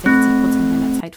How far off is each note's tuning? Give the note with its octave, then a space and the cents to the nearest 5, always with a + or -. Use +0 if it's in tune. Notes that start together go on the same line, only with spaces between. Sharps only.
A3 -20 C4 +0